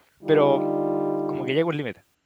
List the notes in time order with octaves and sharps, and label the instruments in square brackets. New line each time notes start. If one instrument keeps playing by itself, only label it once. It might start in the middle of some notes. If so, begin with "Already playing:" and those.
[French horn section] D3 G3 D#4 F4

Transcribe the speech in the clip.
pero como que llega un límite.